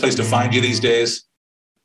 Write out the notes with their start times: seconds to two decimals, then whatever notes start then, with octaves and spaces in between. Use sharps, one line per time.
0.15 A2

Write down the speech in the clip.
place to find you these days?